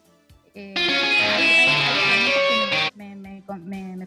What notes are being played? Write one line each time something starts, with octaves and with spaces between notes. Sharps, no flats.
F4
C#4
G#4
G#2
E4
D3
C#3
G3
G3
C#5
D#3